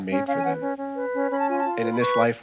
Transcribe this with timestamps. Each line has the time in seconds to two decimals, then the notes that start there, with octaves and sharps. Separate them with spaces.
0.09 C#4
0.26 C#4 F5
0.39 G#5
0.44 B4 F#5
0.62 C#4
0.78 C#4
0.96 B4
1.13 C#4
1.30 C#4 B5
1.40 A5
1.48 F4 G#5
1.59 A5
1.65 F4
1.83 B4
1.93 B5
2.00 B4 C#6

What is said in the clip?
made for them. And in this life,